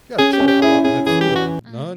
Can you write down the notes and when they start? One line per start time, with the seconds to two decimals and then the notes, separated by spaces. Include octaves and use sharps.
0.18 C#4 G#4
0.33 G4
0.40 C#4
0.48 G4
0.62 E4 G#4
0.84 C#4 G#4
1.06 E3 G#4
1.21 G4
1.29 E3
1.35 F#4